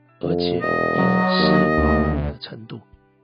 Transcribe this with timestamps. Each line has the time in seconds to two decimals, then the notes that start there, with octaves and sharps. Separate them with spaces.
0.23 F2
0.62 E1 D#5
0.98 F#3
1.40 D#2
1.77 D2